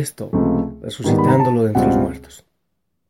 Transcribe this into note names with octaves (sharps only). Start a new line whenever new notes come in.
C#2 C3 F3 A3
G#2 D#3 G3 B3
B5
A#5
A5
C#2 B2 G3 C4 F4 F#5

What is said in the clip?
esto, resucitándolo de entre los muertos.